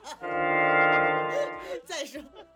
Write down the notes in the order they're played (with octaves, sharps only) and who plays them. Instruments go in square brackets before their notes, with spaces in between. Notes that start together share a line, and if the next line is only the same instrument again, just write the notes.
[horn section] D3 D#3 F3 F5